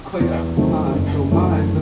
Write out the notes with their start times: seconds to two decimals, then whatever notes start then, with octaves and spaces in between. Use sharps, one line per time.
0.20 E2
0.57 D#3 F#3 A3 C4
0.93 F#1
1.31 F#2 E3 A3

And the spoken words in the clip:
koyach ma. So ma is the